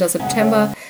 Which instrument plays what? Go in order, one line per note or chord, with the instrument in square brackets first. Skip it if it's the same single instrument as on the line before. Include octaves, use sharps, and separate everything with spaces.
[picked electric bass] C#3 G#3 C#4 [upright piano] F#5 A#5
[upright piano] C#5 E5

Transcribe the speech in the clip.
September.